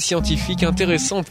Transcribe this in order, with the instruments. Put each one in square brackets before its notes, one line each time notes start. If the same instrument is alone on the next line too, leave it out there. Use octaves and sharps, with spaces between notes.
[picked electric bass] C2 G#3
C3 F3
C2 F#3
C3
C4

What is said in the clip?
scientifique intéressante